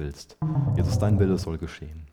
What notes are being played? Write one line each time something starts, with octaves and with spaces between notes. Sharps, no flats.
D#3
C#3
G#2
F#2
A#2
G#2
F#2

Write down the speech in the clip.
willst. Jesus, dein Wille soll geschehen.